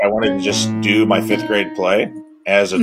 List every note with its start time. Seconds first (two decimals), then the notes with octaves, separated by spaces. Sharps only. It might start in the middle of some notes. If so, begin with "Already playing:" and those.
0.23 C#4
0.49 A2
1.31 D#4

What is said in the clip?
I wanted to just do my fifth grade play as Mhm.